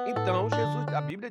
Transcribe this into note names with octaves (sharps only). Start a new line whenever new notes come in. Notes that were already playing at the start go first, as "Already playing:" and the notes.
Already playing: B3
A2 A4
A2
D4
D3
D3 D4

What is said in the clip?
Então, Jesus, a Bíblia